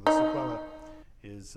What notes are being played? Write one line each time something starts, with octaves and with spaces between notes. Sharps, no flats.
D#4